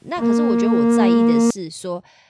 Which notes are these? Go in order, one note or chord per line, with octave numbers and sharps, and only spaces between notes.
A#3